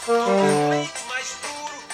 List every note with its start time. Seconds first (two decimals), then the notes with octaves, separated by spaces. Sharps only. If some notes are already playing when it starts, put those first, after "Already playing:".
0.08 A#3
0.26 G3
0.42 D3